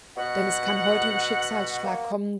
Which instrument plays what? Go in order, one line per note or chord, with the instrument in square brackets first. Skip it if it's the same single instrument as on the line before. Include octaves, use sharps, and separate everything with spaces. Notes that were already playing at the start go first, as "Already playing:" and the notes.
[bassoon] B2 [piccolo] F#5
[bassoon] A#3